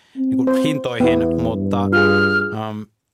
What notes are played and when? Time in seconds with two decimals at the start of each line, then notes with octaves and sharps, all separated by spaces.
0.17 C4
0.47 C5
1.00 E2 B3 E4
1.54 G2
1.92 F4 G#4 F6